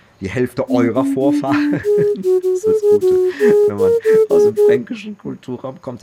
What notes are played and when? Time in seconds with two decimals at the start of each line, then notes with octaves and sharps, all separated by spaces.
0.69 C4
0.95 C#4
1.21 D4
1.47 D4
1.85 G#4
2.24 F#4
2.43 F#4
2.63 A4
2.82 G#4
3.01 F#4
3.40 G#4
3.79 A#4
4.05 A4
4.30 G#4
4.57 G#4